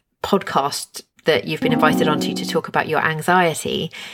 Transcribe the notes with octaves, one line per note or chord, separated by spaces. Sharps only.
C4
A#3
D#4
C4
F#3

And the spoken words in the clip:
podcast that you've been invited onto to talk about your anxiety,